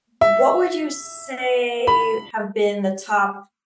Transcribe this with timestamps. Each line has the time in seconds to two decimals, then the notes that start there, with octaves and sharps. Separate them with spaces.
0.21 E5
1.87 B5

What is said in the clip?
What would you say have been the top